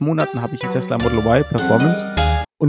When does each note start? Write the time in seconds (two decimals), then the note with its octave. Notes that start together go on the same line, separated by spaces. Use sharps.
0.20 G4
0.61 F#3 B4
1.00 D2 D5 F5
1.58 F#3 C4 A4 F#5
1.80 G3 A#4 D5 D#5
2.17 D#2 G#4 D5 F5 G#5